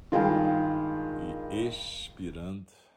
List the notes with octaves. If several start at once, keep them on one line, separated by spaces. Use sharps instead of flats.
G2 D#3 G#3 F4 F5 G5